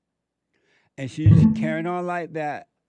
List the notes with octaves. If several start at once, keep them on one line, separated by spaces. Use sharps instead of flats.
G#2
E3
D#3
A3